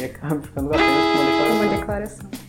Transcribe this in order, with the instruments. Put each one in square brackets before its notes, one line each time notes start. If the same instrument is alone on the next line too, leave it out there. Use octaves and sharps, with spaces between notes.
[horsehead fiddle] E4 G#4